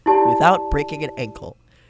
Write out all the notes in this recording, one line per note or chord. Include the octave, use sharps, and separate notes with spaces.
E4 G4 D5 A5